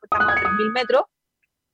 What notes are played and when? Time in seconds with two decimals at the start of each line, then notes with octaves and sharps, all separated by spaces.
0.12 D#6
0.20 F#6
0.28 G#6
0.37 C#7
0.45 D#6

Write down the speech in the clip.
estamos a 3.000 metros.